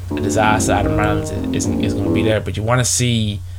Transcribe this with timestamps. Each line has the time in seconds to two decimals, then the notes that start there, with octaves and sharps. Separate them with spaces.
0.10 D2
0.35 D#1
0.58 A1
0.82 D#3
1.35 F1
1.64 A#1
2.04 E2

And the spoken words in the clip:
a disaster. Adam Reynolds is, isn't is going to be there, but you want to see